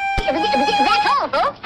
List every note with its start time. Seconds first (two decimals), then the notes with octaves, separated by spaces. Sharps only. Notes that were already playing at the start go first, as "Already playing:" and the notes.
Already playing: G5
0.36 G#5